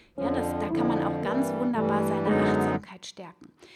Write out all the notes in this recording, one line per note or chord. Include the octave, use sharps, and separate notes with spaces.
F2 D3 F3 C#4
D4
F2 D3 F3 E4
G2 E3 G3 A#3
G2 E3 G3 A3
F#2 D3 F#3 G#3 B3 D#4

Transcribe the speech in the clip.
Ja, das, da kann man auch ganz wunderbar seine Achtsamkeit stärken.